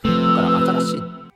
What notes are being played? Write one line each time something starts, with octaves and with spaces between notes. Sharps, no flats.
C3 F3 A3 B4 E6